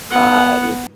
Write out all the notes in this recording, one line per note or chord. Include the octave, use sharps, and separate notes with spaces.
B3 F#5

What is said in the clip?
uh, me